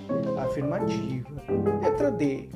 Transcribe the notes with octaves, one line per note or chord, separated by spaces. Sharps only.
C3 E3 G#3 C4 C#5
C5
C5
D5
A2 F3 G#3 A4
G2 E3 G#3 B3 G4
G#4
A4
G#4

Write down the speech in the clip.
afirmativa. Letra D.